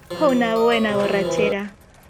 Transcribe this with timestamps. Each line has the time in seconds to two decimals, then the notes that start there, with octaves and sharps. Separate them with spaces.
0.11 F3
0.29 D6
0.56 D#5
0.72 C#5
0.89 C3
1.03 F3
1.25 E3
1.37 G2